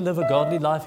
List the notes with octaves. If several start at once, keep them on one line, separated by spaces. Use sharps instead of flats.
E5
D#5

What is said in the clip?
live a godly life